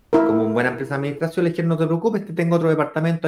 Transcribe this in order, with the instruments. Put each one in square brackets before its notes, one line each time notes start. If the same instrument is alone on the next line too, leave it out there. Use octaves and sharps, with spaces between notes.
[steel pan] E4 A#4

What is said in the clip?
como una buena empresa de administración, le dijeron, no te preocupes, te tengo otro departamento